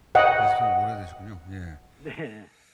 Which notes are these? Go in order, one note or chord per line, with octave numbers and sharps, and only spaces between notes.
D#5 F#5 G5